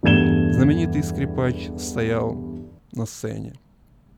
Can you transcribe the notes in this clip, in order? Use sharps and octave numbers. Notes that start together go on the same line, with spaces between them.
E2 G2 A3 G#6 E7 G7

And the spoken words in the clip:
Знаменитый скрипач стоял на сцене.